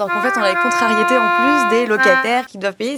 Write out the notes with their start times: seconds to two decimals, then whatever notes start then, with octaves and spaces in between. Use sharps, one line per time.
0.08 F4
0.24 G4
0.39 F4
0.54 F4
1.98 C4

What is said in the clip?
Alors qu'en fait, on a les contrariétés en plus des locataires qui doivent payer.